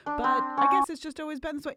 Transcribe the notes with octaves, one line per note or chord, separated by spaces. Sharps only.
D4
C4
C#4